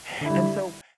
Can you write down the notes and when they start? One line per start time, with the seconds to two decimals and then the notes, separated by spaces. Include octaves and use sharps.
0.21 D3
0.26 E4
0.30 G3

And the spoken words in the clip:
And so